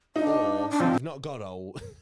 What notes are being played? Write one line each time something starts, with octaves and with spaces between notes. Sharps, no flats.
D4 D#4
D4
F3 C4